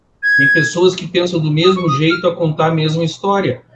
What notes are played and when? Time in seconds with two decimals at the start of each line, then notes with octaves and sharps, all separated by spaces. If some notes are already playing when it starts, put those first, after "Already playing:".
0.23 G#6
1.64 D#6
1.76 C#6
1.88 D#6
2.10 F6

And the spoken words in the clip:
Tem pessoas que pensam do mesmo jeito a contar a mesma história.